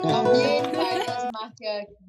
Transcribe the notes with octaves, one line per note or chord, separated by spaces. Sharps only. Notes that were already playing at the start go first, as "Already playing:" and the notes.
Already playing: F#4
A3
B4
B3
E3
F#4
B4
B3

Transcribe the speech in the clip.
Auf jeden Fall. Das macht ja